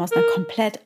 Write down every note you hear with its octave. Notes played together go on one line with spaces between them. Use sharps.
A#4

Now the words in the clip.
aus einer komplett